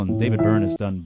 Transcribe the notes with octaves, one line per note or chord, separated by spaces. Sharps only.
A2
A2
E3 E5
E3